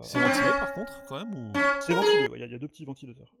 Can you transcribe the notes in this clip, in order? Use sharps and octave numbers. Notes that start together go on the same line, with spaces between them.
C#4
C4
C#4
C#4
A#4
G#4